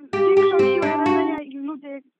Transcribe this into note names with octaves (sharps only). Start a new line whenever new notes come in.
G4
G4
C4
D4
F#4